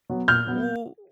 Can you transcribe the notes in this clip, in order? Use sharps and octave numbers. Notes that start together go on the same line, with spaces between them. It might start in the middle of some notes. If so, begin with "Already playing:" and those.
F#3 B3
A#2 F6 G6
F#3 B3